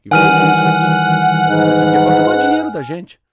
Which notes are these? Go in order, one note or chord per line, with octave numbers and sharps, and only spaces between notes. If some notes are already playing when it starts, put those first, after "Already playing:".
D#3 E3 G3 F#5 G#5 F6 D#7
G#2 D#4 B4